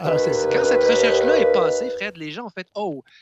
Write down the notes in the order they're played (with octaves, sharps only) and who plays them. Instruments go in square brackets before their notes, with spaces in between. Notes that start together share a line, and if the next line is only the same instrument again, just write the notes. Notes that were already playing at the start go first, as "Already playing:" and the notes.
[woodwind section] D#2 B4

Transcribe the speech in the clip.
Ah, Quand bon. cette recherche-là est passée, Fred, les gens ont fait Oh,